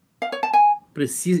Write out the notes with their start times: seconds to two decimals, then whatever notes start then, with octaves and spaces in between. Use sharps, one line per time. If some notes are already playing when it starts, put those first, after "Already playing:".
0.22 F5
0.32 C#5
0.43 A5
0.53 G#5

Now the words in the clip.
Precisa.